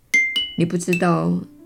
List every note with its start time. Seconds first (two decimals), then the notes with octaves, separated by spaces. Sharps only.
0.14 C7
0.36 F#7
0.93 E7